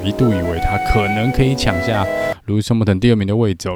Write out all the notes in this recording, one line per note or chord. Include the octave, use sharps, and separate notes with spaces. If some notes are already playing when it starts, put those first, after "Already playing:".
Already playing: F#2 C#3 G#3 D#4 F#4
A4
B4
E5
F#2 C#3 E3 F#5
F#2 C#3 F#3 B3
E5
D#5
G#2 D#3 G#3 B3 E5